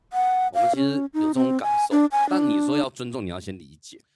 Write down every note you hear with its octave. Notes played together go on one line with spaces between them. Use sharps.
F#5
F5
C#4
D#4
C4
G#5
D4
G#5
D4